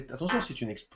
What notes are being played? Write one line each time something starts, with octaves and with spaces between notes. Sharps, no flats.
C#3 F3 A3 C4